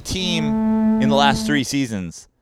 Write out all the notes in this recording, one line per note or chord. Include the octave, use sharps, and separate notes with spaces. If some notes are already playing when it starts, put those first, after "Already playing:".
A3